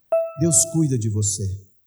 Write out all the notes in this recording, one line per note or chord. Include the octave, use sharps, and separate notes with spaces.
E5